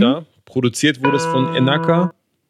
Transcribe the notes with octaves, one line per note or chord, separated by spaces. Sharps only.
E3 B4